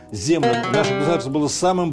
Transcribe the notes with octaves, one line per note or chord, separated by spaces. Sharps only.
A#3
A#3
F#3
G#3
G3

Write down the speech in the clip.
землю. Наше государство было самым